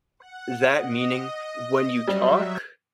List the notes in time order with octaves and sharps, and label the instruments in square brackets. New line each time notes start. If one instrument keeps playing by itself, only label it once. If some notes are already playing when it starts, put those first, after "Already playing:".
[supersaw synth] F#5
D#5
[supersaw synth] F#3 E5 [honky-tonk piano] G3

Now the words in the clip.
That meaning when you talk,